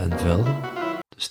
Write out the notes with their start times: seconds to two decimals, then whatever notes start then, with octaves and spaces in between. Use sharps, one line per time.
0.11 C#2 B2 G3 A#3 D#4
0.46 E4
0.64 F#4
0.76 F4
0.81 D#3 F#3 E4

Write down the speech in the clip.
en velden. Dus